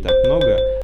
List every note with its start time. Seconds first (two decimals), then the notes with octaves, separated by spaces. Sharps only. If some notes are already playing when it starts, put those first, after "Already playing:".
0.09 C5
0.25 C5
0.41 C5
0.58 C5